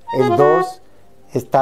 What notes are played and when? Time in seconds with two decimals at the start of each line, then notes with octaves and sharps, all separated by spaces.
0.09 A#5
0.19 G#4
0.28 F4
0.38 F#4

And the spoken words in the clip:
el dos está